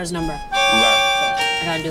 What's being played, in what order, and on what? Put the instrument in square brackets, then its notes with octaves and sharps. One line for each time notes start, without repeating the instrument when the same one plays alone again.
[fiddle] G#5
[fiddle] C#5 D6 [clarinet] G5
[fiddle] A#4